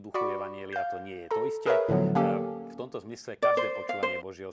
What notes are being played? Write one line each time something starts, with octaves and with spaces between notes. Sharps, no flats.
F#4 D5 B5 C#6 D6
F5 G6
A4 A#5
G#4 A#4 B4 C#5 E5
A2 D3 F3 F#3 B3
A#3 C#4 G4 A4
D5
C5
F5
C5